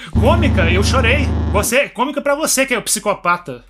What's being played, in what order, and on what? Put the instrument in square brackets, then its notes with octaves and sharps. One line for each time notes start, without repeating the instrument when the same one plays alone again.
[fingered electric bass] D#2 G#2 A3